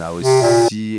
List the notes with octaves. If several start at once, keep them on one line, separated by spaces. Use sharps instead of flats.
C3
A#2